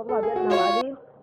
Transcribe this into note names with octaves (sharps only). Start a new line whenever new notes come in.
A4
G#4
F#4
F4 C#5